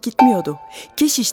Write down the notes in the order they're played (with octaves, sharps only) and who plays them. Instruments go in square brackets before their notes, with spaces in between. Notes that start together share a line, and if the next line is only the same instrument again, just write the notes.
[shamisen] G5 A5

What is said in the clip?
gitmiyordu. Keşiş